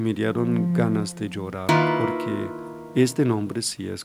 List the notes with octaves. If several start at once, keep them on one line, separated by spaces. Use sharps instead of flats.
F3
D#3 A#3 E4 F4 B4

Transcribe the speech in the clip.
me dieron ganas de llorar porque este nombre sí es